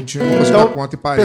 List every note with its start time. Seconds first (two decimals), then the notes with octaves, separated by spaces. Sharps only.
0.20 B3
0.24 E4
0.28 G#3
0.32 F#3
0.36 A#3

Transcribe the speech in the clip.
não tinha- não consegui então, dar conta e parei.